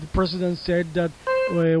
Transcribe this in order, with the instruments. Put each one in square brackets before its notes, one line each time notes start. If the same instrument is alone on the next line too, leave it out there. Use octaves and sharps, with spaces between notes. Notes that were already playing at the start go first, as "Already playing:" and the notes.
[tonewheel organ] C5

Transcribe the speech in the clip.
the president said that uh,